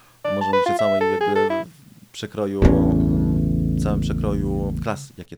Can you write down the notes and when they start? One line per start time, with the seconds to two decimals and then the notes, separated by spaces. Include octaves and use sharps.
0.24 D5
0.41 A5
0.53 B4
0.66 F4
0.79 E5
1.01 A4
1.20 G#4
1.35 A4
1.50 E4
2.62 A1 E2 C#3 C#4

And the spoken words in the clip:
może mówić o całej jakby przekroju, mm, całym przekroju klas, jakie